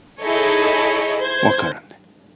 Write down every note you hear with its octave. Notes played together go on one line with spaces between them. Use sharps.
D#4 E4 G#4 A4 C#5 D#5
C5 G#6